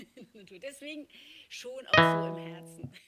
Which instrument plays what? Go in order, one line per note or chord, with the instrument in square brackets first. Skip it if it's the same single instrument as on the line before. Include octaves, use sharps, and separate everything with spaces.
[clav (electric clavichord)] E3 D#5